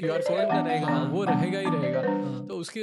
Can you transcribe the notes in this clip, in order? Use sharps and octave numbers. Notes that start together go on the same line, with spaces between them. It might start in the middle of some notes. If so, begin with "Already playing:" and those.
B4
C5
D5
E5
E3 B3 D4 F#5
F#5
E3 B3 D4
E3 G3 B3 D4 F#5
E3 B3 D4
D5
C5
G3 D4 B4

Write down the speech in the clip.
क्यू आर कोड का रहेगा, हाँ, हाँ, वो हाँ। रहेगा ही रहेगा हाँ तो उसकी